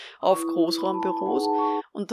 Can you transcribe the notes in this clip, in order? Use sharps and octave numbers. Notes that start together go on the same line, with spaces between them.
D#6
E4 B4 C#6
B5
A5
G#5
D#4 G#4 B4 F#5
A5
C#6